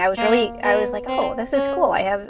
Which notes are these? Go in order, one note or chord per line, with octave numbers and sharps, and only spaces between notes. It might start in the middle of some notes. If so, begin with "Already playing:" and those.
A#3
B3
C4
C#4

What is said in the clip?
I was really, I was like, oh, this is cool. I have,